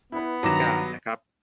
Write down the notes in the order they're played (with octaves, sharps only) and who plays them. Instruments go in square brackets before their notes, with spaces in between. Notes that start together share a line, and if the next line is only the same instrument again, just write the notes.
[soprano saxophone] B3 [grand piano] E4 B4
[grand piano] G2 D#3 E7 [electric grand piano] F#3 D6 A#6 [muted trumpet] A#5